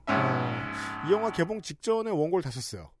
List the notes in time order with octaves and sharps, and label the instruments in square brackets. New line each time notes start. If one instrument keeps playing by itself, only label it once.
[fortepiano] A#1 G#2 C#4 E5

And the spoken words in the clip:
어, 이 영화 개봉 직전에 원고를 다 썼어요.